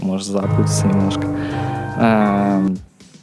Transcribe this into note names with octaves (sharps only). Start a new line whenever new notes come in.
B1 G#2 D#3 D#4
G1 D2
F6
G#1 C3 F4 G5 A#5
C4 D4 C#6 A6 A#6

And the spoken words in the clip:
Может запутаться немножко. Эм,